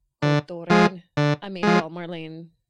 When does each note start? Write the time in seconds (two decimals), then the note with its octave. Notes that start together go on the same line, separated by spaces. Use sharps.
0.22 D3
0.70 F3 G#3
1.17 D3
1.63 F3 G#3